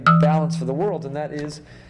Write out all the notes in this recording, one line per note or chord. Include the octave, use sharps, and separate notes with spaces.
E3 D#6 E6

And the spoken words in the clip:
balance for the world, and that is